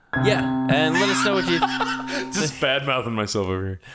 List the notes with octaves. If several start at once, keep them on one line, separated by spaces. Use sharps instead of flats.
C3 G#6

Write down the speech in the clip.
yeah, and let us know what you Just bad mouthing myself over here.